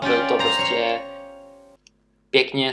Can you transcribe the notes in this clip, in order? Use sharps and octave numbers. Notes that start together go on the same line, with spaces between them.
C#4 F4 G4 D5
C5 A#5
C#5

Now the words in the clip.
byl to prostě pěkně